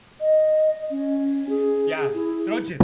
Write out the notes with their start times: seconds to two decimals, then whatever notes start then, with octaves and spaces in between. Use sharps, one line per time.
0.20 D#5
0.90 C#4
1.49 G#4
2.14 E4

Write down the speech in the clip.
Ya, troches.